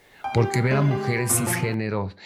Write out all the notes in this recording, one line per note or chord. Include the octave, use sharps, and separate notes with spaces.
G5
G4
G3
G#3
G4
B3
A#2
F3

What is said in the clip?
Porque ver a mujeres cisgénero